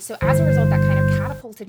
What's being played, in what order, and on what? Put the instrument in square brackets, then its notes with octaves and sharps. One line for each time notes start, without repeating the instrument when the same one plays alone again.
[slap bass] G1 E3 [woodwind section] C5